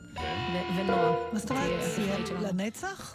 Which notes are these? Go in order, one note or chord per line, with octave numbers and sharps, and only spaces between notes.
F4 F#5 B5
A#4 B4 F5
D2 A4 B4 C6
G4